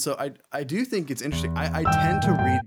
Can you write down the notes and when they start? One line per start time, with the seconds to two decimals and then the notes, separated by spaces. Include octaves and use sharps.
1.32 E2
1.85 E1 G2 D#3 G5 E6
2.23 A#2 E3 G3
2.39 F#2 A2 F#3 G5